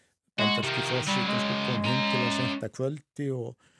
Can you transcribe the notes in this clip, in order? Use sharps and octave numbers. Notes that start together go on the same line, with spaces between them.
G#3 F#4
C3 D#3 F3
C#3 F#3 G3
G#3
C#4 A#5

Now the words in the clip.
bandarski fórsettin sko kom heim til að senda kvöldi og,